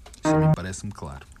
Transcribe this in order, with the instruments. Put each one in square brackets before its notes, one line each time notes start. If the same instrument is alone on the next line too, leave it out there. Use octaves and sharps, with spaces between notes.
[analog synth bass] D#3